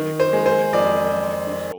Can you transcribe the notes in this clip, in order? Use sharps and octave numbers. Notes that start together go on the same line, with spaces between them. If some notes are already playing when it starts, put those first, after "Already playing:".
Already playing: D#3
C5
G#3
C5
F2 D5